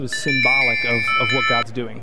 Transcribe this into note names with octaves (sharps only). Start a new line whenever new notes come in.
A6
D7
C#7
C7
C#7
E6
A6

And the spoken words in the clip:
was symbolic of, of what God's doing.